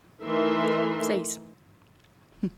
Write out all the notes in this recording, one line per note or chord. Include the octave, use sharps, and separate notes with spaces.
E3 A3 D#4 A#4 E5 C6